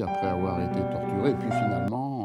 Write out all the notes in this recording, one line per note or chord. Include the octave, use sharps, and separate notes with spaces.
G3 G5
B2
G3
B2
G3
B2
G3
B2
G3
B2 F5
G3